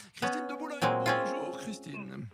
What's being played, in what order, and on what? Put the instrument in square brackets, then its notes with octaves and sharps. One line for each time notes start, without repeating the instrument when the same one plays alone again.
[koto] B3 C#4
A#2 F#3 G#3 C4
C4 C#4 F4